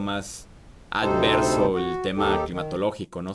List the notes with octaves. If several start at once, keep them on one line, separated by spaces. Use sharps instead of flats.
D2 C3 G3 D#4 A4 C5
F#4
D#2 D#4 G4 A4
D#3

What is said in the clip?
más adverso el tema climatológico, ¿no?